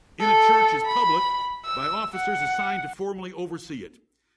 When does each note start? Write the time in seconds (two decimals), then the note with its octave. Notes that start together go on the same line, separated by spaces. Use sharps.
0.20 A4
0.86 B5
1.65 E6
2.14 F#5